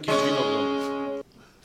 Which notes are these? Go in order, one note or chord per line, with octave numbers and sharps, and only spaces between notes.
G#3 C#4 C#5